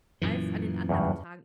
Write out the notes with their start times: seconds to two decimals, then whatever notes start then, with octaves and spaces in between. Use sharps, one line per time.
0.22 F#2 A#2 E3
0.89 E2 G2 C#3